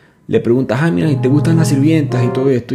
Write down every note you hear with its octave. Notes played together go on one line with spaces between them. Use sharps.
B2 G#3
C3 F#3 F4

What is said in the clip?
le pregunta, ah, mira, ¿te gustan las sirvientas y todo esto?